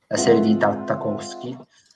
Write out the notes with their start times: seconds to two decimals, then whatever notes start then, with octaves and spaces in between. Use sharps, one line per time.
0.17 G#3 C4 F4 E5 F#5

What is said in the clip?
la serie di Tartakovsky